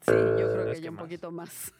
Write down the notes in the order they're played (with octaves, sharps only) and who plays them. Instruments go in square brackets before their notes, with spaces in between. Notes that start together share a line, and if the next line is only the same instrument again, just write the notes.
[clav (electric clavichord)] A1